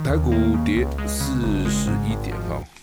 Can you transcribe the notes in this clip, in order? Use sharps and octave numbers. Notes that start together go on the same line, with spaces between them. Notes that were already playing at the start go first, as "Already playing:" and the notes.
Already playing: D#3
D#2
A#3
C#3
C#2
G#3
C#3
G#1
G#3
G#2
G#1
F3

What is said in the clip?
台股跌四十一点哈，